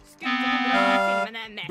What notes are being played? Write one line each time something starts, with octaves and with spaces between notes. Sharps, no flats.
B3 C4
G3 F5